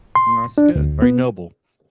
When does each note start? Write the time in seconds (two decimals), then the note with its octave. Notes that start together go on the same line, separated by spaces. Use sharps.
0.15 C6
0.58 D4
0.76 D2
1.02 B3